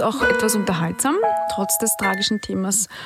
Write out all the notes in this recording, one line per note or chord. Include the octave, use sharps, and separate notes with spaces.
A#3 B4 F#6
E5 G#5
A6 C7